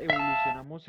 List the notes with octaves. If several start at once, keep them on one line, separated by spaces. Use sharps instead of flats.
E5 F5 A5 E6